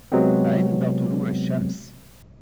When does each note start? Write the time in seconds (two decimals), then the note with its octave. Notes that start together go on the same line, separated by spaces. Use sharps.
0.12 C3 F#3 G#3 B3 C4